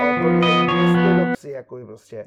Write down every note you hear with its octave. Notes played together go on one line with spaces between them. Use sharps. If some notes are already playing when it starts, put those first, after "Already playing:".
Already playing: B3
F3
B3 D#5
F3 C#5
B3